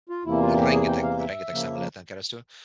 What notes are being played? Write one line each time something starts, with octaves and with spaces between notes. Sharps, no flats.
F4
E2 C3 E3 A#3 E4
F4
G4
G#4
G5
F5
E5
C#3 F3 A#3